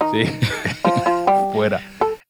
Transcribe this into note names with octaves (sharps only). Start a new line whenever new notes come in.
D#3 D#4
F3 F4
F3 F4
G3 G4
A4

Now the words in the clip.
Sí. Fuera.